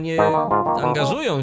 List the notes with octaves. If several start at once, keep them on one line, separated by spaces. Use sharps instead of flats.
G#2 D#4 D#5
D#3 A#3
G#2 F4
D#3 A#3
B2
G#3 C#4